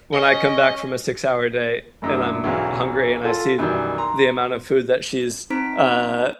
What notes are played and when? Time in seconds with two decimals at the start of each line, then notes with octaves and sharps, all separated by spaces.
0.14 C#4 D#5
2.02 A1 F#2 D3 E4
2.44 B1 E2 E3 C#4 F#4 F5
3.24 F4 A4 F#5
3.58 F#2 B2 D#3 E3 G3
3.98 A#5 C6
5.50 C4 D#4 C5 A#5 B6 D7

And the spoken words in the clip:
when I come back from a six hour day and I'm hungry and I see the amount of food that she's uh,